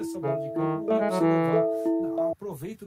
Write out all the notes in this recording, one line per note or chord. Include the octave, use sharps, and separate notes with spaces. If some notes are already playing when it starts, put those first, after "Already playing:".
Already playing: E4
C#3 A4 E5
D#3 E4
A3 A4 E5
G#3
F#3
E3 E4
A4 E5
E4
E5